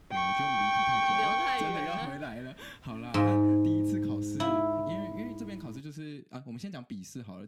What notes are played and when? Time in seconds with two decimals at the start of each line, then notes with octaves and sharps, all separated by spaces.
0.11 G5 C#6
3.14 G#2
4.40 E4